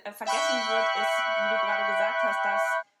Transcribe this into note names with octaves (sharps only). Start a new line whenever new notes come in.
E5 G5 B5 C#6 F#6